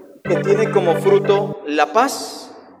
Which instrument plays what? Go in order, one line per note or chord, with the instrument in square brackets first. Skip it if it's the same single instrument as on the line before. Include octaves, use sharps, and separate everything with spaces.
[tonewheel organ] D3 G3 C5 E5
B4 D5
A4 C5
G4 B4
A4 C5
B4 D5
D5 F#5
C5 E5